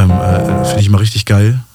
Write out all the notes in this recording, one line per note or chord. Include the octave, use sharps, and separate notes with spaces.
C2
E3
C2